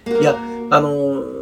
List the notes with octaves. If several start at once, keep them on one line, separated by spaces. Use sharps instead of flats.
A#3 F#4 A#4